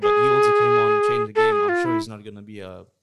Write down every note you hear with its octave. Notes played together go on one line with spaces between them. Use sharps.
G#4
A4
G#4
F4
E4